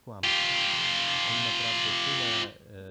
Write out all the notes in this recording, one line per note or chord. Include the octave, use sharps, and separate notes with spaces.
F4 G4